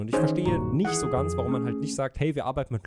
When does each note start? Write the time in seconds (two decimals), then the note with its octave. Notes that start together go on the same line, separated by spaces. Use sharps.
0.13 D#3 E3 C#4 D#4 G#4 C5
0.46 B1 G2 A#2 F#4 A#5
0.85 E3 G#4 F#5
1.17 F2
1.48 A3 C#4